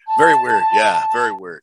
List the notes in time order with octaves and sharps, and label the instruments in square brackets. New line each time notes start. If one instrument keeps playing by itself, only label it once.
[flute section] A5